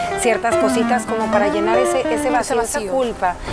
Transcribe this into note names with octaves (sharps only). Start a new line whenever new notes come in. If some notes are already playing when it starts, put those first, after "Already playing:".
Already playing: F5
G4
F#4
F4 E5
C4
B3
A#3
A3
A3
A#3 D#5
D4
E4
F4
F#4 D5
F4
D#4
D4
D4